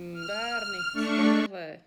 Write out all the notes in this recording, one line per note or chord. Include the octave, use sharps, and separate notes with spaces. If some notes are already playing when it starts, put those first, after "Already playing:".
F6
A3 D4 C#6